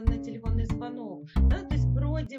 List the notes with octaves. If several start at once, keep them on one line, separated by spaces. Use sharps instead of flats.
C#3
F1
D3
C2
C#4
B1